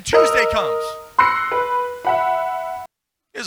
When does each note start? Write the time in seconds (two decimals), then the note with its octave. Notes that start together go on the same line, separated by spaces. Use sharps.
0.13 A#4 D#5 E6
1.19 C6 E6 F#6 A#6 C7 C#7
1.52 B4
2.05 E5 F#5 B5